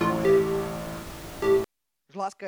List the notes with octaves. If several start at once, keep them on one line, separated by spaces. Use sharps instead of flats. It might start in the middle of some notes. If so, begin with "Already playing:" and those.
A1 A2 F4
G4
A2 G4